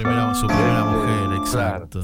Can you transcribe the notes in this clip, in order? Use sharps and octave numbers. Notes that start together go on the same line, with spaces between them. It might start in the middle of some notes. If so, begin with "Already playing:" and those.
B3 D6
F3 A3 C#4 D4 D7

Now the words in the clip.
primera, su primera Este, mujer, claro. exacto.